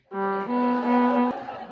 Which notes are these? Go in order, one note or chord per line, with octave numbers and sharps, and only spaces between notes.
G3
B3
B3